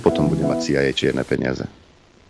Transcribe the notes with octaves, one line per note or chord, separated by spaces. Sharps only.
B3 E4
E3
B3 E4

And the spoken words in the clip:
potom bude mať CIA čierne peniaze?